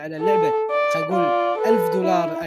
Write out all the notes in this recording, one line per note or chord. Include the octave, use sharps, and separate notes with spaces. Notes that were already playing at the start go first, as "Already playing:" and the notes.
A4
D5
F4 D5
A4 B4
E4